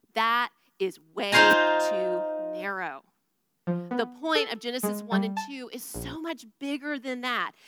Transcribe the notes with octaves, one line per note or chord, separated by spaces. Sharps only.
D#4 F4 C5 F5 G#5 A#5
F3
B3
A4
G#3
G3
A5
A#1